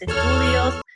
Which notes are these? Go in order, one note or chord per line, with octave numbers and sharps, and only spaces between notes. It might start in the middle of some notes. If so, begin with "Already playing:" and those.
E2 A4 C#5 F6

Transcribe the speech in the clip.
estudios